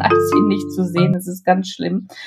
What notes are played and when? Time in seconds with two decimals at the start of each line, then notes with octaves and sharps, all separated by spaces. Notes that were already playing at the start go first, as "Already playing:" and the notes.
Already playing: G2 D3 F3
0.10 F4 A4
0.32 D4 F4
0.97 D3 F3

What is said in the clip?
als ihn nicht zu sehen. Das ist ganz schlimm.